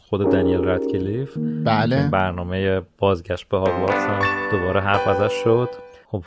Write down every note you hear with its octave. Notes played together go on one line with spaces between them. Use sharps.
C#4 D#4 F4 G4 G#4 A#4
D#3 A#3
F2 C5
G2 B3 D4
C#6 A6 E7
B4 G5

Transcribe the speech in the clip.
خود دنیل ردکلیف بله. برنامه بازگشت به هاگوارتس هم دوباره حرف ازش شد. خب